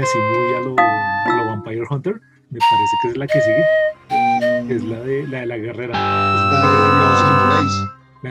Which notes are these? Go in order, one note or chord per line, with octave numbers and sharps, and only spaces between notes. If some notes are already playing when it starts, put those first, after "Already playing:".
C5
D#4 F5 A5 D#6
D#4 F4 E6
A#5
D#5
G5
D#5
G2 G4 G#5 E6
B3 C4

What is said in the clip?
así muy a lo, a lo Vampire Hunter. Me parece que es la que sigue, Eh, es la de la, de la guerrera. Es una la de de los samuráis, la